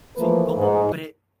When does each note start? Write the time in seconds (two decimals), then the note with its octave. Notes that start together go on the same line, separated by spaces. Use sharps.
0.16 E3 F3 A3 A#3 A#4 B4
0.57 G#2